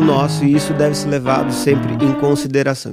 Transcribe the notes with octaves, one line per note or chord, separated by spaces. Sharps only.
G3 G#3 B3 E4 F#4 A4
D#3 G#4
D3 G3 C#5
B3 D4 F4 A#4
A#2 D#4 E4
D4 D#4 D5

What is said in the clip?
nosso, e isso deve ser levado sempre em consideração.